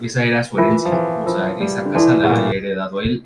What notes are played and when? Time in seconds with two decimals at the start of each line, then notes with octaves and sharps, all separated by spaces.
0.58 E3 F4 A#4 E5 A5
0.85 F3
0.92 E3
1.26 F3 D4 F4 A#4
1.60 G3
1.85 D3
1.95 E3 E4 A4 D5 A5 C6
2.24 A2
2.30 A#2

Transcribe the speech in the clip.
esa era su herencia. O sea, esa casa la había heredado él.